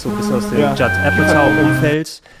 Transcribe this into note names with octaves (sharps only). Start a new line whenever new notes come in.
G#3
G#3
F#2 G5
D#4
C3